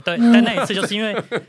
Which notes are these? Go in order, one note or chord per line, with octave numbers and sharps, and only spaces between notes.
A#3